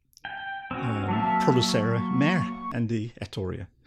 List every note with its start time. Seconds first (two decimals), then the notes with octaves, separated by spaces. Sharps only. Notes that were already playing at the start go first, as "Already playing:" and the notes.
0.25 G5
0.71 C4 C#4 F#4
1.09 F#3 A#3 E5 A5
1.61 C#6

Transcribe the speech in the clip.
um, produserer mer enn de ettårige.